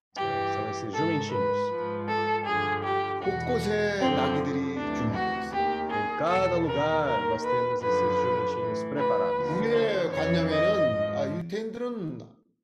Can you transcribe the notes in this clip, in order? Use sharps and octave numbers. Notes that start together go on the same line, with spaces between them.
G2 E3 G4
G#2 D#3 A4
B4
G#2 F3
A4
G2 D3 F3 G#4
G4
E2 B2 F#4
F#2 D3 F3 C4
D2 C3 E3 D4
F#4
D#2 D#3 G4
G#4
E2 B2 A4
A#4
D#2 D#3 A#4
B4
F#2 D3 F3 B4
A2 E3
B4
D#2 D3 F3
C5
F2 C#3 E3 C#5
D#5
G#2 F3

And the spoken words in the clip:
É, são esses jumentinhos. 곳곳에 나귀들이 준비되어 있어요. Em cada lugar nós temos esses jumentinhos preparados. 우리의 관념에는 아, 유태인들은